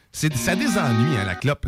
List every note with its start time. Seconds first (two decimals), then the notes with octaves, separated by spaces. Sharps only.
0.31 B2 A#3 F4
0.45 G#3 D#4 F#4
0.66 D#4 G4 D#6
0.86 C#4 F#4
1.16 F#5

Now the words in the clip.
c'est- Ça désennuie, hein, la clope.